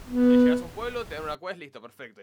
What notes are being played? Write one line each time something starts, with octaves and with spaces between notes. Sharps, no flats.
B3